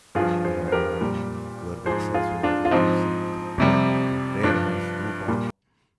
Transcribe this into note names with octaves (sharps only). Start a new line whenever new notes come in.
G2 F4 G#4
F3
G#4 C5
C5
G4 A#4
A#2 G3
G#2 F3 G#4 C5
F4 G#4
D4 F4
F4
G#2 F3 C4 D#4
F2 C3 G3
G2 F3 D4
A#2 G3